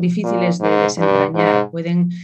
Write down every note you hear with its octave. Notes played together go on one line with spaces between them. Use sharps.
A#2
G#2
G2
G#2